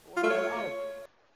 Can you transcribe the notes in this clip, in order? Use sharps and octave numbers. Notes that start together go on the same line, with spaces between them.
F4
A3
C#5